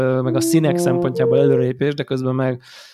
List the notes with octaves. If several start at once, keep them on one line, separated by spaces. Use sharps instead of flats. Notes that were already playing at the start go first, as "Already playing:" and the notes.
E4
F3
A#4